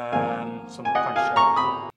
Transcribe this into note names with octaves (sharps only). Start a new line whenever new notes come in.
G#1 G#2 F3 A#3 F5 G#5
G#5
D#5 F#5
F5 G#5
A#5 C#6
B5 D#6